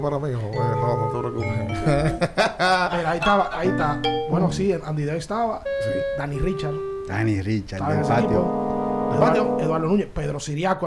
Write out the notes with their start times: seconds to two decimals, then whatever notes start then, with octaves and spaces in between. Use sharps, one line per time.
0.53 C#3 G#4 B4 A5
1.38 G2 A3 D5 G#5
1.69 A#3 E4 F5
1.94 A1
3.22 C#6 F6 E7
3.64 B2 D4 A6
4.04 A#4 G5
4.32 F2 E3 F3
4.48 D2
5.66 C#5
6.35 G4
7.91 D3 G#3 A#3 B3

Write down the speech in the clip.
para mí, hijo. Eh, no, no te preocupes. Mira, ahí estaba, ahí está. Bueno, sí, Andy Day estaba. sí. Danny Richard Danny Richard, estaba en del ese patio. equipo. ¿Del Eduardo, patio? Eduardo Núñez, Pedro Siriaco